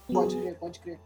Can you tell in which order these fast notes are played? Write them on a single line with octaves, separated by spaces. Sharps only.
B3 F#3 G#4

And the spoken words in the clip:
Pode crer, pode crer.